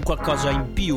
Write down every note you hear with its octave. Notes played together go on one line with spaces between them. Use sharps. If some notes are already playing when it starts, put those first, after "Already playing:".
C#3 E3 G#3 C#4